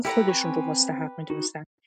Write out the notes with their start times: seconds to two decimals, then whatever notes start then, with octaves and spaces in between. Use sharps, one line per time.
0.05 E4 G4 A4 B4 F#5 A#5
0.29 C4 G#5 C#6
1.30 D#4 F#4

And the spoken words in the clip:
خودشون رو مستحق می‌دونستن.